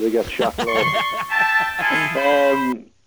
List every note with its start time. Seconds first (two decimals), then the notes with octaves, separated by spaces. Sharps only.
0.67 D5 C6 C#6
1.30 E5 G5 A5
1.79 E4 F4 G#4 A4 G#5
2.15 C5 B5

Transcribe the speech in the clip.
They get Shaq Lawson. um,